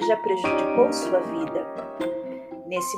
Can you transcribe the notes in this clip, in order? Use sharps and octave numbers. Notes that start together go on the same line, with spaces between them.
C#4 D#4 G4 D7 D#7